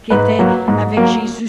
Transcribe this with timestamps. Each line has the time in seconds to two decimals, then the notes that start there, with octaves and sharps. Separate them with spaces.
0.10 G#2 B4
0.39 F#3 A#3
0.68 G#2
0.97 F#3 A#3